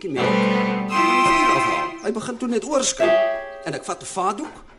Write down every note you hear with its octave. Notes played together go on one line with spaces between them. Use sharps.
B2 G3 A3 B3 C4
E4 F4 G5 C6 D#6 E6
G4 G#4 C#5 E5